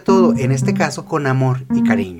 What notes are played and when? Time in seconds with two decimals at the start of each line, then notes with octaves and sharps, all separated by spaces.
0.08 A#3
0.35 C3
0.62 G3
1.70 A#3